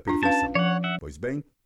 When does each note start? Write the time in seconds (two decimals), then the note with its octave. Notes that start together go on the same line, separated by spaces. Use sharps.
0.08 D4 F4
0.23 C#4 B4 F5 A5
0.55 F3 C#5 F#5
0.84 E5 F#5